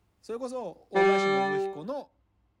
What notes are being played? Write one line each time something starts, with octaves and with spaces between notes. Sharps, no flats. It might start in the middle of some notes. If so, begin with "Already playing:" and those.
G3